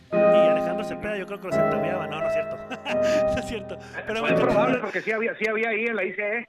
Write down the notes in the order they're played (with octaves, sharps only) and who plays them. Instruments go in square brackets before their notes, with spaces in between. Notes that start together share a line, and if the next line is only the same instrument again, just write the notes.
[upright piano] F3 G#3 C4 [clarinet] D#5
[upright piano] F#2 D#3 G#3 [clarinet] E5
[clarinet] E5
[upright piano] E2 B2 G3 C4 [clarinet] D#5
[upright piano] C3 E3 A3 C#4 F#4 [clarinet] D#5
[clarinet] D5
D#5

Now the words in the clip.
y Alejandro Cepeda yo creo que lo centaviaba. No, no es cierto. no es cierto. Pero pues es probable porque sí había, sí había ahí en la ICE.